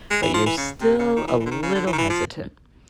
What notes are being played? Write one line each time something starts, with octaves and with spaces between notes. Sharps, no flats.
G#3
E3
F3
E3
C#3
C3
C#3
D#3
E3
E3
D3
D#3
C#3
D3
E3
D#3
E3
F3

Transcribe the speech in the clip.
but you're still a little hesitant.